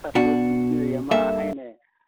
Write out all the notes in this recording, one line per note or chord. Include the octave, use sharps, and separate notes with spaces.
B2 D4 F#4
G2 A#3 A4 E5